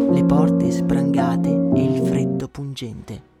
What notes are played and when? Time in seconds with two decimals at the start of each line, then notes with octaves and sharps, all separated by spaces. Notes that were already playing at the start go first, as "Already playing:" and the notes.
Already playing: A#3 C#4
0.09 F3
0.35 A#3 C#4
0.63 F3
0.90 A#3 C#4
1.17 F3 F5
1.44 A#3 C#4
1.72 C3
1.99 F#3 A#3